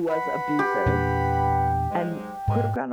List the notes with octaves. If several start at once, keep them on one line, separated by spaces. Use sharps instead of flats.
B4 F#5 B5
G4
E2 A#2 D4
G#2 F#3 G#3
C#2 G#2 B2 G#3